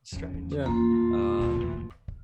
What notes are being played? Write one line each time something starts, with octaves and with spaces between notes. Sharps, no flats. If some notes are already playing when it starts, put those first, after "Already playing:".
E2 F3 C#4
A#3 F4
D#2 A2
A#2
B2 F3 A3